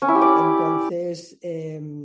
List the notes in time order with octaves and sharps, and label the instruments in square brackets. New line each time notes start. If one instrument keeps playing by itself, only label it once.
[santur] C#4
E4
G4
D5